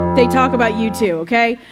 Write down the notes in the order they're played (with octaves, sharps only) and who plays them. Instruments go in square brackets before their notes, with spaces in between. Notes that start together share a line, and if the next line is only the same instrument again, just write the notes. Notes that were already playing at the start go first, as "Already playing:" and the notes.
Already playing: [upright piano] F2